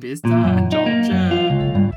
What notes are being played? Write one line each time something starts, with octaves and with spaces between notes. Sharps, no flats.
A#2
F#2
D#4
A#3
F#2
F4
C#2
G2